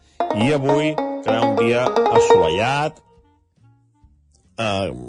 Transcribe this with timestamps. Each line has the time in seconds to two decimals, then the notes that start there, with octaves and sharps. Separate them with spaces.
0.20 F4
0.30 D#4
0.41 C#4
0.69 D#4
0.98 C#4
1.28 C4
1.42 C#4
1.57 A#3
1.86 G#3
1.96 A#3
2.06 G#4
2.16 A#4
2.30 A#4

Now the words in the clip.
i avui quedarà un dia assolellat, eh,